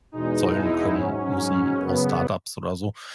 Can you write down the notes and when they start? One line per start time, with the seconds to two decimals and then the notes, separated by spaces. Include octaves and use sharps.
0.12 E2 B2 G#3 D#4
0.53 E4
0.95 G#2 F#3 C#4
1.78 F#2 C#3 F#3 B3